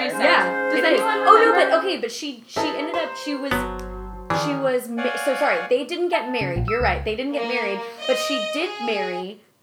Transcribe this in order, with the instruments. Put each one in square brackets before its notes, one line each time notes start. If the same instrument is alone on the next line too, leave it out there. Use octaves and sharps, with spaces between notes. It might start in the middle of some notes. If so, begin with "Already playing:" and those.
[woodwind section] G#2 C#4 C5
[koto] D#4 [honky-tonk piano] E4 A4 E5 [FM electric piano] G4 B4 A#5
[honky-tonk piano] C5
[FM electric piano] G1 A5 [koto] F#3 [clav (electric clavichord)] B3
[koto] D#3 G#4 [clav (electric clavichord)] E3 [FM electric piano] D5 A5 D#6
[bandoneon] C#5 D5 F5 F#5 G#5
[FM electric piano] A5
C#3
A#1
E6
C#2
[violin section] A#3
D#5
G#4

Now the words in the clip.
Trace Yeah. Does it anyone is. Oh no, but okay, but she she ended up she was she was ma- so sorry. They didn't get married. You're right. They didn't get married, but she did marry